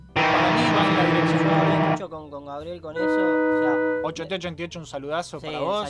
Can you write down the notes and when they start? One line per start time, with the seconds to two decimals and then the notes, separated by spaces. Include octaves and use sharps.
0.17 D#3 E3
2.95 D#4 B4